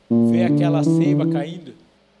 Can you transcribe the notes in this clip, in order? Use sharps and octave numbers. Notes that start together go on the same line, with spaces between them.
A#2
D3
E3
D3
E3